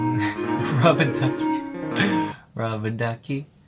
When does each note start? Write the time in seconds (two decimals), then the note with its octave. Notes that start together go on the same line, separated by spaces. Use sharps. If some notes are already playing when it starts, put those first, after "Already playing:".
Already playing: G#2 D#4
0.35 G#2 F4
0.44 A#2
0.47 D#4
0.53 C#3
0.59 D#3 F4
0.70 A#2
0.79 C#3
0.87 D#4
0.96 C#4 C#5
1.05 A#4
1.13 F4
1.22 D#4
1.30 F4
1.39 D#4
1.74 F3
1.83 D#3
1.91 A#2
1.99 G#2
2.08 D#4